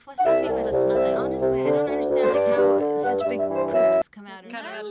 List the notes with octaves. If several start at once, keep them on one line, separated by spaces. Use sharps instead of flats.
F#5
C2 E5
C2
C2
C2 E5
C2
C3
D3
D2
D2
C5
G2 D5
G2
D3
G2 F#5
E5
G2
E5
E3
C5
F#2 E5